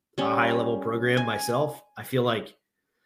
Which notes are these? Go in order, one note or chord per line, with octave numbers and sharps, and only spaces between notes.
G3 C#4
G#5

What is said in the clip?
a high level program myself, I feel like